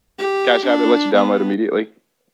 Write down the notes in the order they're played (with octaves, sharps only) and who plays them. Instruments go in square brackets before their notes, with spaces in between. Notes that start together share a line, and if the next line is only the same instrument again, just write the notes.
[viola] G4
D4
B3